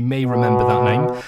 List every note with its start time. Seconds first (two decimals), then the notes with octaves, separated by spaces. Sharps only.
0.23 B2